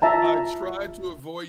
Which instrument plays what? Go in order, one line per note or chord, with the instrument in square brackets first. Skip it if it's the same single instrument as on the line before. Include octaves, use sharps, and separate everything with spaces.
[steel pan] F4 E5 A5 A#5